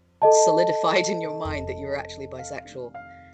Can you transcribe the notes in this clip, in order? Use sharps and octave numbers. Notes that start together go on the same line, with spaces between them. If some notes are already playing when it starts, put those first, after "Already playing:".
A4 D#5 A5